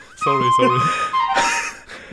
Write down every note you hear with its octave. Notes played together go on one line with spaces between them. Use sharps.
D#6
C6
C6
D#6
C6
A#5
G5
A#5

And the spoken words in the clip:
，sorry sorry。